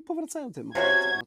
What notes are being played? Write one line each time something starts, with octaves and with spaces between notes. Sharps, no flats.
C3 C#4 F#4 G#6